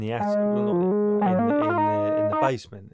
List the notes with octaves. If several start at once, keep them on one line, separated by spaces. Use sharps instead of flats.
G#3
F3
F#3
G#3
G#3
F#3
A#3
D4
D#4
F4
D#4
D#4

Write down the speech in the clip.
the attic, well, not the in in the in the basement,